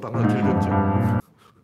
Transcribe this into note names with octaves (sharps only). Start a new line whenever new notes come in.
A#2
G#2
G2
F2
G2
A#2